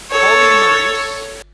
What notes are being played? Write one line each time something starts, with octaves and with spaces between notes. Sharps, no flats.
A4 C#5